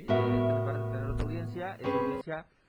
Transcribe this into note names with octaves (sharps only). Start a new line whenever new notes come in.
A2 B3 F#4 A#4 E5
C4 C#4 G#4 B4